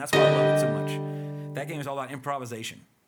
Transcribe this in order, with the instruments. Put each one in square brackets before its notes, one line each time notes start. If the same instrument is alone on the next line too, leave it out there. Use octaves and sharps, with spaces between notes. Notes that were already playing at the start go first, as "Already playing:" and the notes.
[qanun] D3 G3 G4 [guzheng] D#5